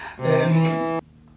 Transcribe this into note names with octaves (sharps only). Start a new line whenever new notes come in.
C3
E3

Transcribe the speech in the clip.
Ähm,